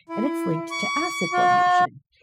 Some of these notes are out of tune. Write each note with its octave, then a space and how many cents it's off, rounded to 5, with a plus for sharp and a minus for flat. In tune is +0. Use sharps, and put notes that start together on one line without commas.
E4 +15
C#6 +35
F4 +45